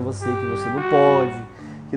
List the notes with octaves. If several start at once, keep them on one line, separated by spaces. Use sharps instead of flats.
G4
F#4